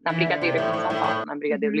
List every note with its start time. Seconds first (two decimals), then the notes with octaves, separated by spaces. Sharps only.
0.10 E3
0.26 D3
0.42 C3
0.58 A2
0.73 A2
0.90 A2
1.04 A2